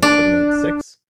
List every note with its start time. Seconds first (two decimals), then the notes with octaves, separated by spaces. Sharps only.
0.02 D4